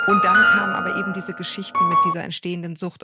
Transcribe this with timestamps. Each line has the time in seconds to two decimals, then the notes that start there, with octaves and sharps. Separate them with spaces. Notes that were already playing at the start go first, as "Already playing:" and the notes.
Already playing: F6
0.09 D#6
0.26 D#6
0.35 F#6
0.42 F6
1.75 C#6
1.91 C#6